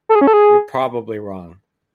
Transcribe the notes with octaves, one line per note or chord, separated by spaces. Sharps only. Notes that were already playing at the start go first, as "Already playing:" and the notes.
A4
G#4
C#4
A4
G#4